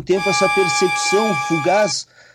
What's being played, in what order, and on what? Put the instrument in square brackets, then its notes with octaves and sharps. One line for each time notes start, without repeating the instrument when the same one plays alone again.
[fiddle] G#5 D6